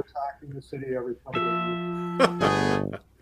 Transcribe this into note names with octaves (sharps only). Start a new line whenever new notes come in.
F3 F4 E5
G1 A3 B3 G#4